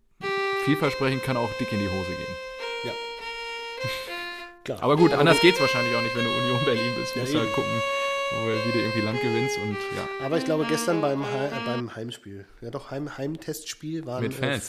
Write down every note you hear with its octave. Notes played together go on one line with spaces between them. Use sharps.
G4
C5
A#4
A#4
C5
F4
G#4
A#4
C5
C#5
C5
C#5
C5
G#4
G4
C4
A#3
G#3
G#3
A#3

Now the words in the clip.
vielversprechend, kann auch dick in die Hose gehen. Klar. Aber gut, aber anders geht es wahrscheinlich auch nicht, wenn du Union Berlin bist. Du ja, musst halt gucken, wo du wieder irgendwie Land gewinnst und ja. Aber ich glaube, gestern beim, He beim Heimspiel, ja doch, Heim Heimtestspiel waren mit Fans.